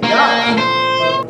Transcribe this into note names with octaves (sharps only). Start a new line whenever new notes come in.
A#3
C5